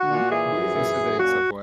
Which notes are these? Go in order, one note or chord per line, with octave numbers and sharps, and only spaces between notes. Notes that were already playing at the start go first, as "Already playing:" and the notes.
Already playing: F#4
A#2
E3 G#4
F#2
E3
F#2
A#2 F#4